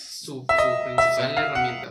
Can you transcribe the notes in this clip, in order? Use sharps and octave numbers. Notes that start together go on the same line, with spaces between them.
E5
D#5
E5
F5
F#5